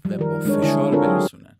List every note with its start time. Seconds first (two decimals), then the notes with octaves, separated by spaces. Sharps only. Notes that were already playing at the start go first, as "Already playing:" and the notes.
0.05 F3 G3
0.19 D#3 A#4
0.45 G#3 D4 C#5
0.62 D3 E4 G#4 C#5
0.92 C4 D4 F4 A4 A#4 C#5
1.04 F#3 G#4 C#5